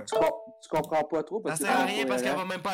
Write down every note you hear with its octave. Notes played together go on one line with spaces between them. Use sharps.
A4 E5
A#3 C4 F#4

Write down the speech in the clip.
Tu, com- tu comprends pas trop Ça parce que sert à rien parce qu'elle va même pas